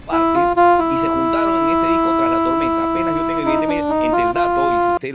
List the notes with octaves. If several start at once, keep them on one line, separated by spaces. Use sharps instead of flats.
E4
F4
F4
E4
D#4
D4
D#4
F4
F4